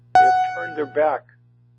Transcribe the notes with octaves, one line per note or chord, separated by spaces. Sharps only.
F#5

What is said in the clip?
They have turned their back